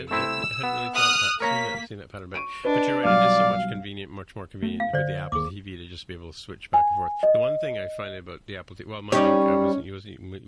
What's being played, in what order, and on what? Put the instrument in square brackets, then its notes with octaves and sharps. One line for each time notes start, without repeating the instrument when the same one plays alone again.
[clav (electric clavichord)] A3 C4 E4 [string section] E6
[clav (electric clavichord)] B3
[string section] D#6 F6 F#6
[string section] A#3 B6 [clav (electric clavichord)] A#4 C#5 A#5
[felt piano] C#6 D7 D#7
[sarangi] D4 [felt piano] B4 D#5
[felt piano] B1 G3 F6 [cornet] D5 [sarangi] F5
[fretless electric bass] A3 B3
[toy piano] F5
[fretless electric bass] D3 [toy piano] C5 D5
[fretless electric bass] D#2 D#3 [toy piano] G#4 D6
[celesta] G#5
D#5
[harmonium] G3 [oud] C#4 D#4 C#5 [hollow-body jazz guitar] G4 D5